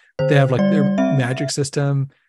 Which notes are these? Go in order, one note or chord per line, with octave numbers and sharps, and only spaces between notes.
D3 C5
G3 D5
C4 E5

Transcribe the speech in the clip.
they have like their magic system